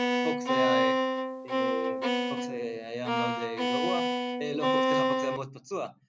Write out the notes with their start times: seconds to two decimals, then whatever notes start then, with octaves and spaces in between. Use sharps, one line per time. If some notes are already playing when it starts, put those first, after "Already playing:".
Already playing: B3
0.46 C4
1.49 C4
2.02 B3
3.05 A#3
3.58 B3
4.61 C4